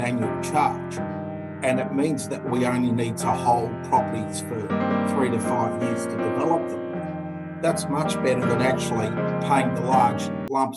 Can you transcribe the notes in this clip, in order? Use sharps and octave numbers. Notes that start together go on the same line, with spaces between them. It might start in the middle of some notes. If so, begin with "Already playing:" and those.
Already playing: F2 C3 F3 G3 G#3
F2 C3 F3
G2 D#3
G2 D#3 G#3
F2 C3 F3
F2 C3 F3
G2 D#3
G2 D#3 A#3
C4
G3 A#3
A#2 F3 G#3 C4
A#3 C#4
A#2 F3 C4 D#4
F2 D#3
F2 D#3 G#3
G3 A#3
F2 C#3 F3 G3 A#3
F2 C#3 F3 G#3 C4
G#3 C4
G2 D#3 A#3 C#4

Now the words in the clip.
annual charge, and it means that we only need to hold properties for three to five years to develop them, that's much better than actually paying the large lump